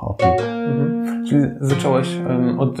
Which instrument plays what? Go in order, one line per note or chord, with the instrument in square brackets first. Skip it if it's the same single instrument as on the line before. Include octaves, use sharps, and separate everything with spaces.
[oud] F#4 C#5
A#3
F3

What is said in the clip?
o piłkę. Mhm. Czyli zacząłeś od,